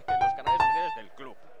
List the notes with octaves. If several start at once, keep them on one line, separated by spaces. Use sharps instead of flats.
F#5
G5
A#5
A5